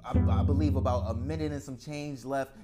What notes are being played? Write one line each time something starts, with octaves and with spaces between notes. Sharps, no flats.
E2 G2 B3